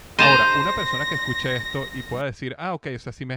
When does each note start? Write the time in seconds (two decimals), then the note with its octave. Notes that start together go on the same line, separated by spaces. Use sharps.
0.19 C5 D#5 A5 A#5 A#6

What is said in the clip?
Ahora, una persona que escuche esto y pueda decir, ah, ok, o sea, si mis